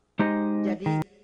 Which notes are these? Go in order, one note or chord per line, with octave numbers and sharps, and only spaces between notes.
G#3 D#4 G4 C5 D#5
D#3